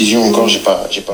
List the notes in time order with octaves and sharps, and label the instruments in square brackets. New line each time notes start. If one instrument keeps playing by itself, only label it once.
[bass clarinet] G#3 [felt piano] F4 G#4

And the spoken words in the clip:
encore, pas, pas.